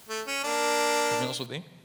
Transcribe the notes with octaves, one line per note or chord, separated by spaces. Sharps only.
A3
C#4
A#3 D4